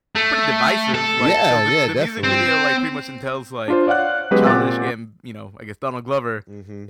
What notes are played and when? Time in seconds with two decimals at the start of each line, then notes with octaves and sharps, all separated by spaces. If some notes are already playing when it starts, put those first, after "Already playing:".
0.16 A3
0.94 A4
2.24 C4
3.68 D4 F4 C5
3.87 C#5 D5 F5 F#5 F#6
4.31 F#3 G#3 B3 C#4 G4 B4
4.46 A#2 C4 F#5 D6 A6